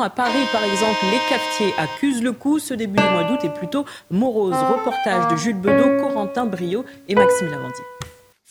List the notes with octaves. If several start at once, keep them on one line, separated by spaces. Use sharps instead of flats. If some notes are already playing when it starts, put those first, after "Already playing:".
D#4 C5
D4
C4
A4
G5
A#3
C#4
B4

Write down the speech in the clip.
À Paris, par exemple, les cafetiers accusent le coup. Ce début du mois d'août est plutôt morose. Reportage de Jules Bedeau, Corentin Brio et Maxime Lavandier.